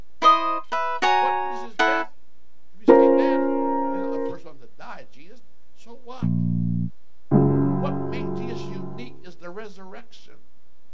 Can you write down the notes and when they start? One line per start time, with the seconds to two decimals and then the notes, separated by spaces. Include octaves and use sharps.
0.22 E4 C5 D#5 D#6
0.72 B4 E5
1.02 F#4 C#5 G#5 A#5
1.79 E4 A4 F#5
2.88 C#4 F4 A#4 C5 A#5
6.22 A#1
7.31 C#2 F#2